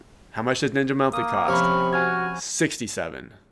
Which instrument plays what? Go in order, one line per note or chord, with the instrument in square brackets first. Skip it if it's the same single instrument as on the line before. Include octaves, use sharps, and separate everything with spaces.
[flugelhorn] A#3 [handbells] D#6
[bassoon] C3 [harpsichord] F3 C#4 [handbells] B5 C#6 F6
[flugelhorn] F#4 [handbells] G#5 F6 G#6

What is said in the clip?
how much does Ninja Monthly cost? Sixty seven.